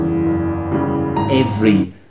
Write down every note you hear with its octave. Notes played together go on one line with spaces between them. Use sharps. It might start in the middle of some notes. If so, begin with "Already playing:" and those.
Already playing: F#1 E2 C#3 E3 G3
F#1
E2 C#3 E3 G3
G#1 A#5
D#3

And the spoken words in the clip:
Every